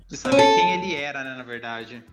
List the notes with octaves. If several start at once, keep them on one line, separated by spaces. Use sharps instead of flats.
C4
C#4
A4